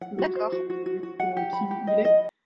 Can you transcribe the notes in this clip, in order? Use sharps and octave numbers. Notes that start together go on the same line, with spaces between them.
F#5
F#4
C5
F#4
F#4
F#4
F#4
F#5
G4
B5
G4
D#5
D#5